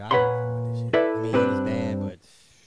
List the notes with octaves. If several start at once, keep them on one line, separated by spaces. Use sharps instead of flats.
A#2 B4 C#5 F#5 B5 C6
E4 A4 B4 D5 E5
G2 C4 D4 B4